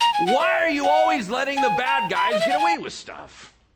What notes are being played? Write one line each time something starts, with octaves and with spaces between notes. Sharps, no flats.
A#5
G#5
F#5
E5
F#5
G#5
A#5
B5
D#5
E5
F#5
G#5